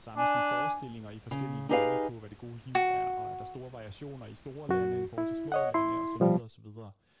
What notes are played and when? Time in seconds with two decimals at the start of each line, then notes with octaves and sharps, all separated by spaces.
0.17 D4 G#5
1.31 C#3
1.69 D#4 G4 G#4 B4 D#5 F5
2.75 F#4
4.69 F#2 F#4
5.18 E4
5.52 C#5 D#5 F#5
5.74 E4 C6
6.20 B2 F3 G3